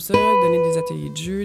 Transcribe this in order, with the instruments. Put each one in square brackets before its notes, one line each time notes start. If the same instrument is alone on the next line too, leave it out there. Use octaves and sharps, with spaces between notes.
[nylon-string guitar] B4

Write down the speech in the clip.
ça. Donner des ateliers de jeu,